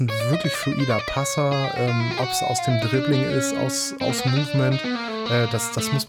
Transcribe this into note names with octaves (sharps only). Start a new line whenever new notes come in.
C#5
D5
D#5
C#5
D5
D#5
D5
C5
C#5
D5
D#5
C#5
G#4
G4
F#4
F4
E4
F4
G4
F#4
F4
E4
D#4
D4
D4
C#4
C4
A#3
B3
C4
D4
D#4
B3
A#3
A3
A#3
A3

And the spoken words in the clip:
ein wirklich fluider Passer, ähm, ob es aus dem Dribbling ist, aus, aus Movement, äh, das, das muss